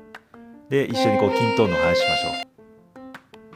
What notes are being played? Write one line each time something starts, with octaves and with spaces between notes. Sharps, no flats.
C4
A#4
C5
F5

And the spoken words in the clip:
で、一緒にこう、金トーンの話しましょう。